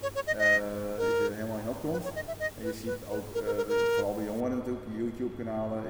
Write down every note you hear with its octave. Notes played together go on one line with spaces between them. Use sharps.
C#5
C#5
D#5
D#5
A#4
B4
C#5
D#5
E5
D#5
B4
B4
B4
A#4
A#4
A#4
A#4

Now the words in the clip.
Eh is weer helemaal in opkomst. En je ziet ook, eh, vooral bij jongeren natuurlijk, YouTube-kanalen.